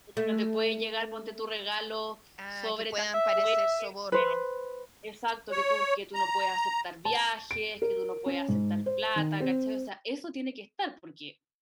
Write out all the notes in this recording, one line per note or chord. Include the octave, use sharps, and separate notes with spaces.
A3
E5
B4 C5
C#5
A#5
A5
D7
A#4
C#4
G#2
C5
D#3
C4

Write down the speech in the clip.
no te puede llegar, ponte tu regalo ah, sobre... Que puedan parecer soborno. Exacto, que tú, que tú no puedes aceptar viajes, que tú no puedes aceptar plata, ¿cachai? O sea, eso tiene que estar, porque,